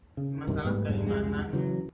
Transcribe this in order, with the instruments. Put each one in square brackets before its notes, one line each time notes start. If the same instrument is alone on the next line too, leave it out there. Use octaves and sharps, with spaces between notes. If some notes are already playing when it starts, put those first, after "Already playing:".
[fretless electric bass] C#3
C2 G2 C3 D#3
G#2 G3 A3 B3
F1 G#2 G3 G#3
C2 F2 C3 G#3
C#3 E3 F#3